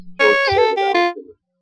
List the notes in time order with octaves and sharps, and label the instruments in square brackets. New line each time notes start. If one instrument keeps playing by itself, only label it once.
[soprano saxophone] C#5
G4
A4
G4
F4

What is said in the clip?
George said that I was going to